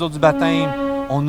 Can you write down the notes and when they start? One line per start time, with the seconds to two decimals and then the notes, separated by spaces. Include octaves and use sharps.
0.22 C#4